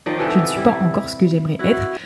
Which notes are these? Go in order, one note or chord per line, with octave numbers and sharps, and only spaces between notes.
D#3 F3 D#4 D5
C3 E3 B3 A4
G3 E4
E4 F#4